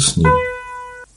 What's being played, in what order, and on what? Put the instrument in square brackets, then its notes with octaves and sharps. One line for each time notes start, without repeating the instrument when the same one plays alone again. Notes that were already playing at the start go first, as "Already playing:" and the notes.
[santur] B4